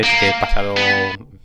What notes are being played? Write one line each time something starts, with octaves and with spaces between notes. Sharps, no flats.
A#3
B3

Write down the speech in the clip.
es que he pasado